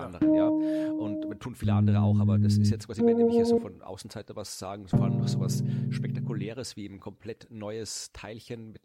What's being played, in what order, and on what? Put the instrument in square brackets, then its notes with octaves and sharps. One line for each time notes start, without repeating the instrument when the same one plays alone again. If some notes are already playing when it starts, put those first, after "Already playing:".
[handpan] D#4
[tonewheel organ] G#2
A#3
[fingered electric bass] A#2 C#3 G3 A#3